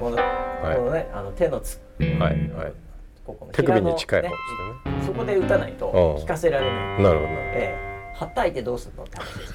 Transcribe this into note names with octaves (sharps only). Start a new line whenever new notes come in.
G3 B3 C4
D2 E3
C6 E6
B1 F2 C#3
B2
G#2 C4 D4
G2 F5 F#7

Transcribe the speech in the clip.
この,、はい。このねあの手のつはいはい。ここの手首に近い方ですよね。そこで打たないとうん。聞かせられないなるほどなるほど、ええ。はったいてどうすんのって話です。